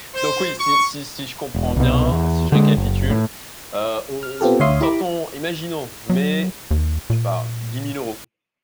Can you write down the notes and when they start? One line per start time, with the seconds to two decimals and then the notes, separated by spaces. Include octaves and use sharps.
0.15 C5
0.59 C#6
1.54 E1
1.77 C2 B2
2.12 E2
2.52 D3 G#3
2.77 F#1
3.10 A2
4.23 F6
4.41 B3 C4 F4 G4 A4
4.60 D2 C#5 E5 F5 C6 D#6
4.81 E4 G4 A#5 B5 D6
6.10 F#3
6.71 D#2
7.10 A#2